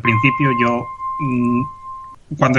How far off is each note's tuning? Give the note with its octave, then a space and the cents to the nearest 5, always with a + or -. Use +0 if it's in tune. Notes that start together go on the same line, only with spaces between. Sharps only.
C6 +10